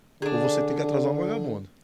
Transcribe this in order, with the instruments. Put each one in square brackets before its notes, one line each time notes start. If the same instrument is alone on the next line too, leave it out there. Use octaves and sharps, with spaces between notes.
[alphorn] D3 [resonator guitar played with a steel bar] D4 G#4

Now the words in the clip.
ou você tem que atrasar um vagabundo.